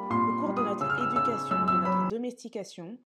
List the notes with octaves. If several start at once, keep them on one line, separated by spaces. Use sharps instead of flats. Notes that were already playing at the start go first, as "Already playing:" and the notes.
Already playing: G3 A#3 B5
A#2 C6
G3
D#6
C#3 E6
F6
E6
C#3 E6
F#2 E6
E6
F#3 B5